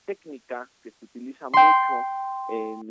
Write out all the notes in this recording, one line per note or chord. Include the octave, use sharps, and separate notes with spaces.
G5 C6